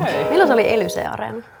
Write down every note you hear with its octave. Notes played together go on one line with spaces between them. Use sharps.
G#3 B3 C4 D#4 A#4